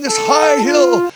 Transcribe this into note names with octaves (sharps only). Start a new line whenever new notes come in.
A4
F4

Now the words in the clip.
this high hill,